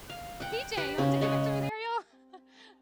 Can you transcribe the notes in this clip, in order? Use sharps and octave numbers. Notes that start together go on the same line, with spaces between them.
F5
F#5 G5
G4 B4 F#5
C#3 C#4
G#3 C#5 F#5